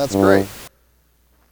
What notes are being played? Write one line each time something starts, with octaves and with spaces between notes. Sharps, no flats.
G2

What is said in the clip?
that's great.